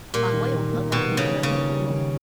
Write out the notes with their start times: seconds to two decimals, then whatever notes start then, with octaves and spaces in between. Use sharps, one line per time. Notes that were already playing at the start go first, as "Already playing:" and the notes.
0.13 A#2 G3
0.33 D#3
0.54 D#3
0.73 A#3
0.92 B2 G3
1.11 D#3
1.17 C#3
1.31 D#3
1.43 C#3
1.50 A#3
1.69 G3
1.90 D#3